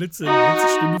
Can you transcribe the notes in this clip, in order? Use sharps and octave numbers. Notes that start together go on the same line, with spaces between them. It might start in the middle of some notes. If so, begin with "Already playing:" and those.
D#4 F#4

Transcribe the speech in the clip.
letzte, letzte Stunde